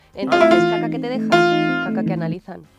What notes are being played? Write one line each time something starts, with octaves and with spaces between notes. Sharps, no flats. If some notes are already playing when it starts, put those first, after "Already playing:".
C4
F4
A3 E4
F4
E3
D#4
C4
A3
E3 F4
D#4
C4
A3
E3